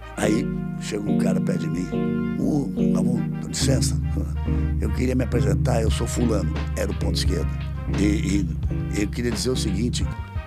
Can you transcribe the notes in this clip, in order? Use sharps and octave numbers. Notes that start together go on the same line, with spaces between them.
D#3 F#3 A#3
D#3 F#3 A#3
D#3 F#3 A#3
D#3 F#3 A#3
D2 C3 D#3
D2 C3 D#3
D2 C3 D#3
D2 C3 D#3
C#2 C#3 E3
C#2 C#3 E3
C#2 C#3 E3
C#2 C#3 E3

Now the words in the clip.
aí chega um cara perto de mim. Uh, vamos, licença. Eu queria me apresentar, eu sou fulano. Era o ponto esquerdo. E, e eu queria dizer o seguinte: